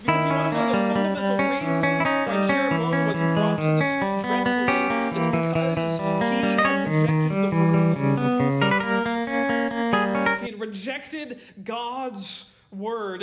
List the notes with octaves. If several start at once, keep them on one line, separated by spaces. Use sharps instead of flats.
D#3 E4
C#4
A#3
G3
G3
G3
C#4
E3
C#4
E4
C#4 D#4
G3
C#4
E3
C#4
E3
G#3
D#3
C#4
G3
B3
B3
C#4 G4
A#3
E3
E3
E3
E3
G3
A#3
G3
D#5
C#4 C#5
D#3
D#3
G3
E3
G3
C#3
B3
C#3
G3 A#4
B4
A#3 A#4
A#3
C#4
A#3
A#3
G3 G#4
C#4
A#4